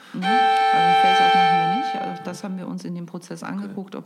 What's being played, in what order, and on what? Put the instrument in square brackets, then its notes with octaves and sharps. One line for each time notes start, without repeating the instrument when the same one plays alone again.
[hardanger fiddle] A4 G5